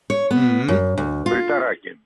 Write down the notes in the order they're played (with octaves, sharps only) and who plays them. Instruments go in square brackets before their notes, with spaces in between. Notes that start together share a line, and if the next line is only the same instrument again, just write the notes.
[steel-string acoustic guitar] C#5
B3
F#2
D2
F4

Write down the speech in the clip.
Угу. При Тараке.